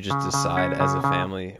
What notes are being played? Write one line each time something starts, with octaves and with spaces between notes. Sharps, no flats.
C#3
C#3
C#4
C#3
C#3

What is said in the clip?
just decide as a family